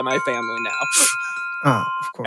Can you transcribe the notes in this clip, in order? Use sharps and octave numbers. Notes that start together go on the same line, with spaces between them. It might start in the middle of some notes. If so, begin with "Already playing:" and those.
Already playing: C6
F6 C#7
D7
F6
D#7
F6 E7
D#7
F6
F6
C6